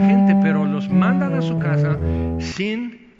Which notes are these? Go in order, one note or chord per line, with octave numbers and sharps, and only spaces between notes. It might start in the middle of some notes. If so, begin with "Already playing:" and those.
Already playing: G3
F#3
E3
D3
E2